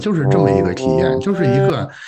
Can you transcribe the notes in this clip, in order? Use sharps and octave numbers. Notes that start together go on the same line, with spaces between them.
G2
C3
G3